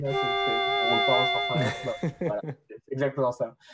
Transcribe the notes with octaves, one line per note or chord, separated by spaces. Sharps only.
G4 F5